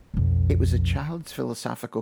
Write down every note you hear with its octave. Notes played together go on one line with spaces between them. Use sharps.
B1 F2